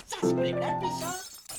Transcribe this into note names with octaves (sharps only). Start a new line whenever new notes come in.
C3 F3 A4
C5
D5
A5
A#5